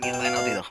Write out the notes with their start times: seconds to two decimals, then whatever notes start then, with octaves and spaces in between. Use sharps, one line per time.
0.02 B2 G5
0.13 G5
0.20 B2
0.25 F5
0.36 B2 F5